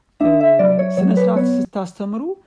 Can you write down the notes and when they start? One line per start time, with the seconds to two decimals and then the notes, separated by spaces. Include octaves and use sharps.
0.20 D4 E5
0.40 E5
0.59 F#3 D5
0.79 C#5
0.97 F#3 C#5
1.17 B4
1.36 B3 C#5